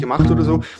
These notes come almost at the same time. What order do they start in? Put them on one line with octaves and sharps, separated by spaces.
D#3 E2 A#2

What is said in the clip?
gemacht oder so.